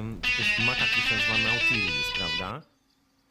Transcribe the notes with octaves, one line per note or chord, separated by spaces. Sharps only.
B3
G#3
B3
A3
B3
C4
D4
C4
D4
E4
G#4
B4
B4